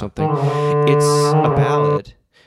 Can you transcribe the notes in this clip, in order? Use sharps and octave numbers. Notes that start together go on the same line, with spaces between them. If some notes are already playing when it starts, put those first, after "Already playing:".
D#3
D3
C#3
D3
D#3
D3
C#3
D3